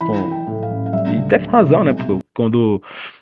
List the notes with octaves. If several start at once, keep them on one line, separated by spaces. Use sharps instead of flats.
E3 B5
E3
G5
A2
F5
A1
F5
G3 E5
D2
G3
C3
B1